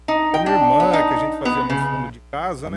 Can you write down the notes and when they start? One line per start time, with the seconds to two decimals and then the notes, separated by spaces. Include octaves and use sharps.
0.08 D#4
0.34 G5
0.46 D4
0.80 B3
0.93 D#4
1.45 B3
1.70 C#3